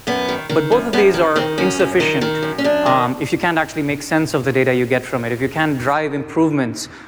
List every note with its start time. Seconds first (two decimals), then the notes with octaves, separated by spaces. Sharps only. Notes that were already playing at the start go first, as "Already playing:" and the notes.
0.07 F#2 B3
0.28 D#3
0.49 D#3
0.72 F#2
0.93 F#2 B3
1.14 D#3
1.36 D#3 C4
1.58 F#2 C#4
1.79 F#2
2.00 D#3
2.21 D#3
2.42 F#2
2.58 C#4
2.64 F#2 D4
2.86 D#3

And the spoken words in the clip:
But both of these are insufficient um, if you can't actually make sense of the data you get from it, if you can't drive improvements